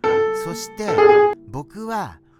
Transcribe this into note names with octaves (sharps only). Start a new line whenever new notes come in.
A4
A4
G#4
G#4